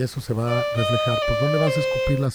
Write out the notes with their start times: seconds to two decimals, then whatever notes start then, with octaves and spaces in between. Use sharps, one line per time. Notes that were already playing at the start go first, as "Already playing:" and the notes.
0.48 D5
0.77 D#5
1.22 D5
1.67 C5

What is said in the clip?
eso se va a reflejar. Pues ¿dónde vas a escupir las